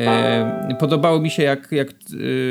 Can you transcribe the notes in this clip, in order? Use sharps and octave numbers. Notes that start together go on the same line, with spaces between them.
C3 G4 E5 G5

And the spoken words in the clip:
Podobało mi się, jak, jak